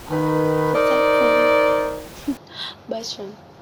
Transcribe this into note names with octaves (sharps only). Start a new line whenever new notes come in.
D#3 B4
D#4 A#4 C5 D5